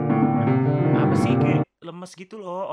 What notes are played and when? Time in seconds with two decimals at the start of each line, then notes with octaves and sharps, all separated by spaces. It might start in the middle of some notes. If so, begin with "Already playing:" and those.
Already playing: A#2 D3
0.10 A2
0.22 A2
0.34 A#2
0.47 C3
0.65 D3
0.78 F3
0.84 D#3
0.93 A2
1.02 G2
1.11 A2
1.20 A#2
1.29 C3
1.39 D3
1.48 D#3